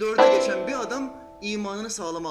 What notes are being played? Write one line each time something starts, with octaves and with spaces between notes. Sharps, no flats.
C4 D4 E4 B4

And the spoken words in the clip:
dörde geçen bir adam imanını sağlama